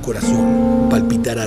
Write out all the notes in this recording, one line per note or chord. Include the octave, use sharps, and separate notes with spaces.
A#3 C4 A4